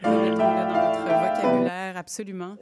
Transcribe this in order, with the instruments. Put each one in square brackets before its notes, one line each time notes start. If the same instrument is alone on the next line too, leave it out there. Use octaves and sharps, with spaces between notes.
[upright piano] A2 F3 A3 D5 F5
E5 G5
D5 F5
E5 G5
E2 C3 G3 B3 B4 D5